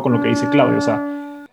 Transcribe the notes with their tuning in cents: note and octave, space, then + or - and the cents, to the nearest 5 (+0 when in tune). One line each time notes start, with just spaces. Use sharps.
D4 -30